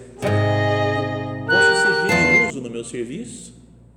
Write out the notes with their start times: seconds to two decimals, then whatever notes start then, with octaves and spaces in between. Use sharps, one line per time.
0.22 G#2 C3 G#4 D#5
1.49 G4 A#4 F#6
2.09 E2 F4 B4 A5 C7